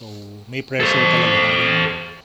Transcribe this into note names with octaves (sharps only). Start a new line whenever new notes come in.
A4 C5